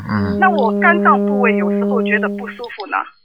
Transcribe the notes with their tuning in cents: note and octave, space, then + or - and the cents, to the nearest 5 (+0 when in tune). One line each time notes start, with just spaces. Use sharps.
G#3 -45